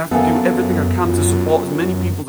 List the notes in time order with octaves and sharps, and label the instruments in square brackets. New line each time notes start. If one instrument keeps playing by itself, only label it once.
[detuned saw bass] F#2 [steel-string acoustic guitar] A#3 A4 [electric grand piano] B3 [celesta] E5 F#5 G#5
[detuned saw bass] F#2 [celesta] F4